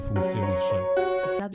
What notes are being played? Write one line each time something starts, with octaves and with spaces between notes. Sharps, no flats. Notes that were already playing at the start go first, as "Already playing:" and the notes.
Already playing: C#4
F#3
C#5
C#5
F#4
C#5